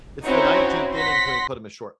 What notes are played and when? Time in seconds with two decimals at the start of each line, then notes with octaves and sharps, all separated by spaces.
0.24 C4 C#4 D#4 E4 F#4 C#5
0.95 F#5 C6 A#6 B6